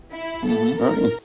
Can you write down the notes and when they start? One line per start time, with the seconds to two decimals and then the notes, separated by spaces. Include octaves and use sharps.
0.14 E4
0.46 A4
0.79 A#4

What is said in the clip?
Uhum.